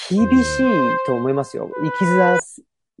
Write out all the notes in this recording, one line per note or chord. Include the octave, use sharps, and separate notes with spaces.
C5
B4